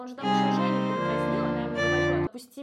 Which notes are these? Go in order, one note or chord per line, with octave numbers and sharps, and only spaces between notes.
C3 G3 C4 D#4 G#4
C5
D#2 D3 F3 A#3 D4
F2 D3 F3 D5